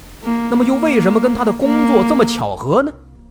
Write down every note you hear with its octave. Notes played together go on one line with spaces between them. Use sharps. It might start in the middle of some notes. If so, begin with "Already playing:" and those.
A#3
A#3
A#3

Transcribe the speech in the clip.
那么又为什么跟他的工作这么巧合呢？